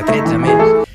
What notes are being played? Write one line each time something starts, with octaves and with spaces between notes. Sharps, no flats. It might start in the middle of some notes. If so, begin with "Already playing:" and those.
Already playing: D#4 E4
A3
E3
E3 G#4
A3 A4